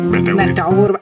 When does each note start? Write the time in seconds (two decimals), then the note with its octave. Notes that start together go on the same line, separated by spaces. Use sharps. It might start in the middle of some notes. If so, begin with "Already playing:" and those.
Already playing: F3
0.08 F2 C3
0.40 F2 C3
0.70 C3 G3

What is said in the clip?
meteor.